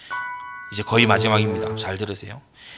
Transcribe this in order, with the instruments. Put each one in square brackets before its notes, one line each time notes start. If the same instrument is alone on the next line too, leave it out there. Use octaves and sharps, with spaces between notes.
[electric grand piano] B5 C#6 F#6
[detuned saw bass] A2 [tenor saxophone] A4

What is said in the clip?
이제 거의 마지막입니다. 잘 들으세요.